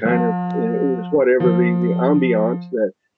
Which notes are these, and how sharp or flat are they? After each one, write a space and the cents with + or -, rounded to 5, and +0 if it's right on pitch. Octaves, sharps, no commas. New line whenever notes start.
F3 +35
F3 +15